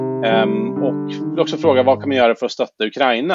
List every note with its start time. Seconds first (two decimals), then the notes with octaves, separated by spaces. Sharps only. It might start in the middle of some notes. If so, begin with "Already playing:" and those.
Already playing: C3 D#3
0.32 G3
0.76 D3
1.20 D#3
1.64 G#2